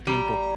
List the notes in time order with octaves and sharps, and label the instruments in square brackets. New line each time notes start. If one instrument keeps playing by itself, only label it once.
[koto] G3 [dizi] A#5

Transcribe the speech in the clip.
tiempo,